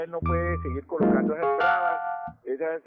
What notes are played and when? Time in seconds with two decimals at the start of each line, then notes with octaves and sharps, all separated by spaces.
0.22 E2 D6
1.00 F#3 G#3 A#3 D#4 F4
1.42 G#4 F5 C#6
1.60 F5 F#5 A5 D6 F6 F#6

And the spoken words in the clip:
él no puede seguir colocando esas trabas, esas,